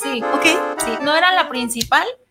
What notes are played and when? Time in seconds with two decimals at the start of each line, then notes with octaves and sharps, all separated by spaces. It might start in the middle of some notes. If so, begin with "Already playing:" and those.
0.01 G#4 A#4 D#6
0.21 C4 D4 F4 G#4 A4
0.77 D#4 E4 G4 F#5 A#5 B5
0.99 D5 A5
1.31 D4
1.53 A#4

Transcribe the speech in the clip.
Sí. Ok. Sí, no era la principal,